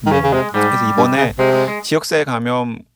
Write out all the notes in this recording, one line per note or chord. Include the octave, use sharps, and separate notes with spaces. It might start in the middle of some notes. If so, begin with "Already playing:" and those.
D#3
C#3 C#4
C#3
C3 G#3
G#2 G3
G2
C#3
C3 G#3
G#3
G#3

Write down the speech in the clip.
네. 그래서 이번에 지역사회 감염